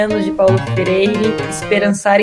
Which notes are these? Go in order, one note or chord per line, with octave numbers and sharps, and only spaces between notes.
D#4
A#2
C#3
A#2
C#3
F3
A#3
F3
D#3
C#3
D#3
F3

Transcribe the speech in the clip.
anos de Paulo Freire, Esperançar